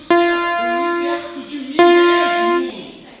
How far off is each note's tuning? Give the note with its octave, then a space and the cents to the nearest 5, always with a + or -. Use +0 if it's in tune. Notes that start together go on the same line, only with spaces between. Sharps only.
F4 -25
F4 -10